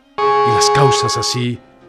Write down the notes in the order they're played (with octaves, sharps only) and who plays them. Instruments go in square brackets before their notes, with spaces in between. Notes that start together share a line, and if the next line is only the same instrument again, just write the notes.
[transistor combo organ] G#4 C#6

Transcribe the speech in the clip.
y las causas así